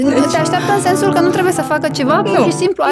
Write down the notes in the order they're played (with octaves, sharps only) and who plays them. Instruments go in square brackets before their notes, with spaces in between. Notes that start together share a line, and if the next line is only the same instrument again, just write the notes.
[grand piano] A2 [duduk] D4
[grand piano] B2 [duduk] E4
[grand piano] D3 [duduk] E4
[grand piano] C3 [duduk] F4
[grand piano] A2 [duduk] D4
[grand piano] D3
E3
[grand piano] E3 [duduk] C4
[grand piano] C3
D3
[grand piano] E3 [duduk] A3
[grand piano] F3 [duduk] G3
[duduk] C3
[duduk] D3 [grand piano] G3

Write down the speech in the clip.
te așteaptă în sensul că nu trebuie să facă ceva, pur Nu, și simplu îi